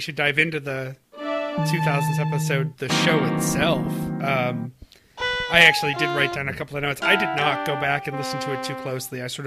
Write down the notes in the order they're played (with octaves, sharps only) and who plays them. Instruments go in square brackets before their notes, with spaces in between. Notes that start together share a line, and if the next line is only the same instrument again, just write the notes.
[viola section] D4 D5 E5
[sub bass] D#3 [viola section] A5
[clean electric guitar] D#3 E3 F#3 A#3 C4 A#4
[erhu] B4
G#5
F4
[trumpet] E4 [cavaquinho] F5 F#5 A5
[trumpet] D4 [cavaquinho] G4 G5
[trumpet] C4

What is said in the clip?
should dive into the 2000s episode, the show itself. Um, I actually did write down a couple of notes. I did not go back and listen to it too closely. I sort